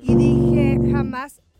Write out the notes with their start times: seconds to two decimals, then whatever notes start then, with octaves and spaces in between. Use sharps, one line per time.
0.09 C#2 A#2